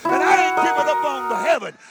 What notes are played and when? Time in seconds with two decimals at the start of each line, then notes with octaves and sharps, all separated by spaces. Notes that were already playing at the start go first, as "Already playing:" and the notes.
0.05 E4 F#4
0.31 F#5
0.57 A#4 D#5
0.78 A#4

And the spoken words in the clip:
and I ain't giving up on the heaven